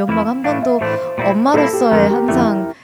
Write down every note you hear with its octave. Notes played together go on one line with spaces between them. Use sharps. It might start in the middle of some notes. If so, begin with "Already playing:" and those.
Already playing: F5
F2 E3 A#3 E4
A2 E3 A3 D4 F5
E5
A2 E3 A3 D4 C5
A#2 G3 A#3 E4
A#2 G3 A#3 E4 A4
G4
F2 D3 A3 A#4
G4
F2 D3 A3 E4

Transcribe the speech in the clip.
엄마가 한 번도 엄마로서의 항상